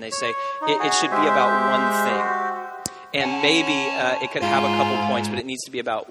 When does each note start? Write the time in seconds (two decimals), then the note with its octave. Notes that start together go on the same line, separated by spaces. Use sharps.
0.12 C#5
0.62 D#4
0.80 F#4 G#4
1.12 G#3 G4 C5 E5
2.09 F#4 G4
3.21 C#4 F#5 A5
4.42 G#2 F4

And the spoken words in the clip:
they say it, it should be about one thing. And maybe uh, it could have a couple points, but it needs to be about